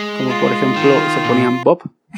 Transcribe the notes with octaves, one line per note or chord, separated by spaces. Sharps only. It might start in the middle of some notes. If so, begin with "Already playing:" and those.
Already playing: G#3
F4
D#3
A#2